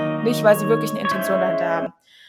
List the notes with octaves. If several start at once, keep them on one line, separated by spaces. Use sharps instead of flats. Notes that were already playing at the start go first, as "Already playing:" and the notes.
Already playing: D#3 F#3 A#3 D#4 D#5
C#5
C#5
G#3 C#4 E4 C5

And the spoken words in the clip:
nicht, weil sie wirklich eine Intention dahinter haben.